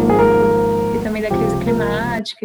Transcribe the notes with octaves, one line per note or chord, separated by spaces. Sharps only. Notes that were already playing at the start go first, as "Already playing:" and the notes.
Already playing: G#1 G#2 F3 A#3
G#4
A#4
C#2 C3 F3 C4 G4
A#4